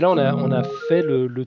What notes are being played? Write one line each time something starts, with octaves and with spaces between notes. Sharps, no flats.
C#3 F3 A#3 G#4
A#4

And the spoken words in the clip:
là on a, on a fait le